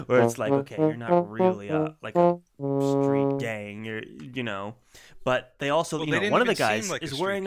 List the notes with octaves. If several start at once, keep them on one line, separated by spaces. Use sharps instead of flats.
A#2
C#3
D#3
F3
F#3
D#3
F3
C#3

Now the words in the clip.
Where it's like, okay, you're not really a like a street gang, you're you know. But they also Well, you they know, one of the guys like is street wearing